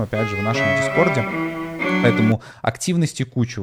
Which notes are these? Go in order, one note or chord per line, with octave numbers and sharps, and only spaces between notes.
G#4
C#3 E5
G3
E3
F#3 D4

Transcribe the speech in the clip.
опять же в нашем Дискорде. Поэтому активности кучу.